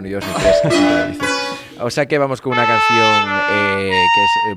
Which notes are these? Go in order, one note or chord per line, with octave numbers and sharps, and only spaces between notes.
F#2 D#4
D5 E5
G2 D4 F4 D#5 E5
C#4 B4
A4
D4
A#5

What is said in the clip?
ni dos, ni tres, que siempre lo dice. O sea que vamos con una canción eh, que es eh,